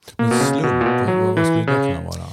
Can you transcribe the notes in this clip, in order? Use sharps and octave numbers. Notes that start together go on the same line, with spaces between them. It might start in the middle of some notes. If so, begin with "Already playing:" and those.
A#3
B2
C#3
B2
A#2
B2
F#3
E3
C#3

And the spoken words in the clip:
Men slump, mm. vad, vad, skulle det kunna vara?